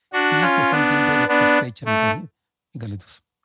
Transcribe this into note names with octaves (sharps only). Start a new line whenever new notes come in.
D4 F#4
C#4 F4
B3 D4
B3 D4
A3